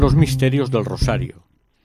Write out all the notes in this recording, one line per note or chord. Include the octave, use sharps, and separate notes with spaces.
C3
C#3
C3
C3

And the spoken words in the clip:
los misterios del rosario.